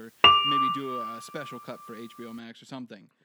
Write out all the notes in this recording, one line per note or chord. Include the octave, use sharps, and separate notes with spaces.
D6 F7